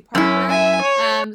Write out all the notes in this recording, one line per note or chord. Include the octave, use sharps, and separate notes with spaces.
F#2 C#4 E4
E5 G#5
C#5